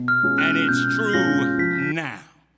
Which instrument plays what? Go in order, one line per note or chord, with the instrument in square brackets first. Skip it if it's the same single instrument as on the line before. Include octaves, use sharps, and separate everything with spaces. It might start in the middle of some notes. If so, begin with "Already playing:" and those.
Already playing: [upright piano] B2
[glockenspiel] F6
[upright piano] G#3 C#4 F4
[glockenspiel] F#6
[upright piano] B2 [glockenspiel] G6
[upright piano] G#3 C#4 F4 [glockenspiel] A#6
[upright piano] F3 [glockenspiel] B6